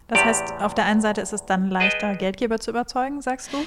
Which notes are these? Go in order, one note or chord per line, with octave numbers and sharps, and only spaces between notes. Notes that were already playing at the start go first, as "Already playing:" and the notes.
E2 A2 C3 G4 D5
G#4 B4 D#5 G5 A5